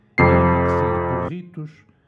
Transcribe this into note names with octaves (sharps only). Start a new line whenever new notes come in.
F2 C3 C7